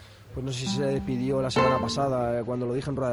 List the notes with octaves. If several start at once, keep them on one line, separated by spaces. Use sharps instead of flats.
G3
E1 G2 A#3 A4 C5
B1